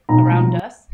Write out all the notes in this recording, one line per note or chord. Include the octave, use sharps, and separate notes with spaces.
B1 A#5
F3